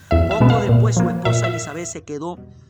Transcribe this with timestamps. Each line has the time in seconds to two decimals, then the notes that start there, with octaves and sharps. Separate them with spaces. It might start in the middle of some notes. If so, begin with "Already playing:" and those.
0.11 E2 E5
0.31 E5
0.40 B2 G#3 B3
0.50 F5
0.69 A#2
0.97 F3 A#3
1.25 A#2 E5
1.44 E5